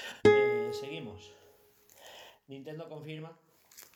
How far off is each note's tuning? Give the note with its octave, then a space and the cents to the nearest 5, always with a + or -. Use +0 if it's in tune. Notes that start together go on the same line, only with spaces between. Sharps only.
G#4 +10